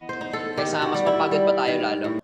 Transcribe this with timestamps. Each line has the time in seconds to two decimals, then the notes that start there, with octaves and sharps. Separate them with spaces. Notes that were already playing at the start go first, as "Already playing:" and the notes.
Already playing: E3 B3 D#5
0.09 C5
0.21 D#4
0.33 A4
0.57 D#3 G4
0.82 F#4
0.94 G3
1.07 E4
1.31 G3
1.68 D#3
2.04 A2